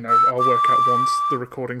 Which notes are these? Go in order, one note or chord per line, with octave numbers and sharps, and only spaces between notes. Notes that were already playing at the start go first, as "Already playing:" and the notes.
E6
D6